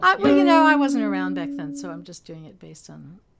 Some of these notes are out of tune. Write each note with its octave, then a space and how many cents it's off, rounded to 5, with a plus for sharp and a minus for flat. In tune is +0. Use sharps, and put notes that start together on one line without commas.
C#4 +35